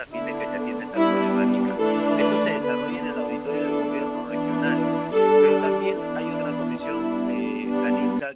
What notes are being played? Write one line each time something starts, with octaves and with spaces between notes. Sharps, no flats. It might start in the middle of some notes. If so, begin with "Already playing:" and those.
D3 B3 D4 E4
G3 B3 D4 E4
E3 A3 D4 A4
B4
D3 B3 D4 B4
E3 B3 D4 A4
E3 B3 D4
G3 D4 A4
E3 B3 D4
G3 B3 D4 E4
G3 B3 D4